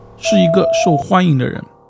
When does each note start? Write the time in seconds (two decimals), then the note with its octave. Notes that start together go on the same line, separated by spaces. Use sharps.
0.25 E5
0.62 E5
0.78 F5